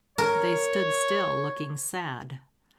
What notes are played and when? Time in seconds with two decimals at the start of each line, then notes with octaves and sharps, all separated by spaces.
0.18 A#4 C#5